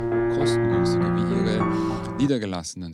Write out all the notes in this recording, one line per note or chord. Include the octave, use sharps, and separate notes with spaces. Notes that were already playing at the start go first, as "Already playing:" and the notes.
Already playing: A#2
A#2
A#2
F2
F2
G3
A2 C#6
A2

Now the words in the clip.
kostengünstiger wie ihre Niedergelassenen